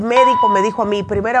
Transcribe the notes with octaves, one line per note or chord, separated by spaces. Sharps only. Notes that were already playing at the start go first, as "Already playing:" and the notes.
B5